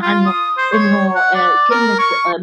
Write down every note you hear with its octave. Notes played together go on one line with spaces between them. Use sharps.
F4
D#6
C5
C#5
F#5
D5
A#4
C#6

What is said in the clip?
عنه إنه آه كلمة آه